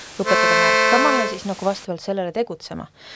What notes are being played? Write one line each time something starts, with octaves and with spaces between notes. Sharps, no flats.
A3 C5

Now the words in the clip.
õpetada märkama ja siis nagu vastavalt sellele tegutsema.